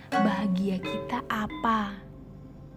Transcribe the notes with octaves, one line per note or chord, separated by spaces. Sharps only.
F3 C4 C#4 F#5 C#6
D#4 A4 C#5
D#4